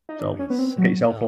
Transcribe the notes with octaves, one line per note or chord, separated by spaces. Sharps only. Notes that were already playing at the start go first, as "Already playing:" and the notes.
D#4
D4
C#4
B3
C4
F#3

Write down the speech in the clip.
So get yourself will.